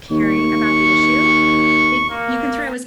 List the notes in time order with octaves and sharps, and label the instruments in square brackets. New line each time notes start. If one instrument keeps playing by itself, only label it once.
[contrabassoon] D#2 [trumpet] C#6
[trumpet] A#3